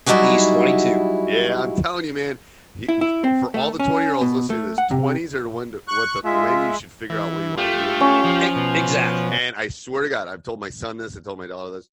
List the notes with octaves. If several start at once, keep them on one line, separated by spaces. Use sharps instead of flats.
F#3 G3 D#4 E4 F#4 G#4
E4
E4
C4
A3
C#4
B2
A3
F#5
C3
C#6 F#6
G#3 F4 E5
E3
A3 F4 G4
C#4
F3
B2